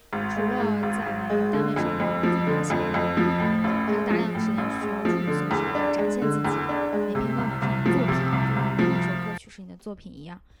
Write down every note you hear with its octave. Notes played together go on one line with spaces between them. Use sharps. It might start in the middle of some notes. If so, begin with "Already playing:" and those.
G#1
G#3
G#2
G#1
G#1
G#3
D3
F2
F2
F3
D3
F2
F2
F3
A2
A1
G#3
F3
A2
A1
G#3
F3
D3
E2
D4
G#3
D3
E2
D4
G#3
C3
C2
C2
F3
C3
C2
C2
F3